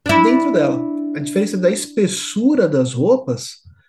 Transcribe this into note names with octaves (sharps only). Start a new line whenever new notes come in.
D4 E4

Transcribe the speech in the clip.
dentro dela. A diferença da espessura das roupas